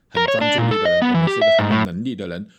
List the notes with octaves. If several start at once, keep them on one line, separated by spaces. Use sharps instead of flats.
A#4
C#5
D4
A#2
A4
D#5
B3
E3
G4
E5
G#2
A2